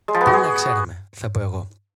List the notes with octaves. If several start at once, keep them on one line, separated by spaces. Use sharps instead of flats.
G#3
F3
B3
F#4
G#4